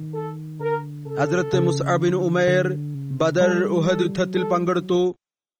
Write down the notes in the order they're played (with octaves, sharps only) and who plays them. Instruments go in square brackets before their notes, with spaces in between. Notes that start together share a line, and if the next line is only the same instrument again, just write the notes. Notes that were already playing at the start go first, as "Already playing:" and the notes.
Already playing: [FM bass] D#3
[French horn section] A4
[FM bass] D3 [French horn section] A#4
[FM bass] C#3 [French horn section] A4
[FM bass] C#3
D3
D3
C#3
[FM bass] G3 [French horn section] A4
[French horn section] A4
[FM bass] F#3
[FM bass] G3 [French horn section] A4
[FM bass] F#3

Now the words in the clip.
ഹസ്രത്ത് മുസ്അബിൻ ഉമേർ ബദർ ഉഹദ് യുദ്ധത്തിൽ പങ്കെടുത്തു.